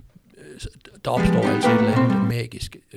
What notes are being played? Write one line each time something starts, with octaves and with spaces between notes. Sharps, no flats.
F3 G3 G#3 B3
B3 D#4 G4
A3 A#3 B4 G5
B2 C4
G3